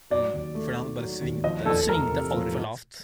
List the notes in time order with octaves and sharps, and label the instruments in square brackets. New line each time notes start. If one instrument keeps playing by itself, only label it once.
[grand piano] F#3 [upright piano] D5
[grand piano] D#2
A3
D#3
F#3
D#2
[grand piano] F3 [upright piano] D#5
[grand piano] E2 [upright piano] A4
[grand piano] A3 [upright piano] A#4
[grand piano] C3
F3